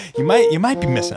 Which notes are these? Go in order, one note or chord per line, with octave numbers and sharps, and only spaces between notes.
A#4
F3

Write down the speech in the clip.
you might you might be missing.